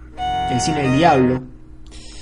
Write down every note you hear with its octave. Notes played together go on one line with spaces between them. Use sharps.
F2 C3 D#3 F#5
D#5